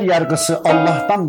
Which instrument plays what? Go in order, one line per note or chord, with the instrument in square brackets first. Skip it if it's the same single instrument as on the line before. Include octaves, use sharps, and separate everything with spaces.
[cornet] E5
[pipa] B3 C#4 D#4 [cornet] F5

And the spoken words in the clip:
yargısı Allah'tan